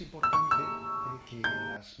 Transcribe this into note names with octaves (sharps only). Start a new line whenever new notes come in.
E6
C#6
E6
G6